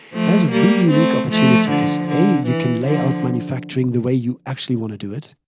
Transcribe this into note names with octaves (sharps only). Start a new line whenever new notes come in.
F3 A3
G3 A#3
A3 C4
F3 A3
D3 F3
D3
E3
D3 F3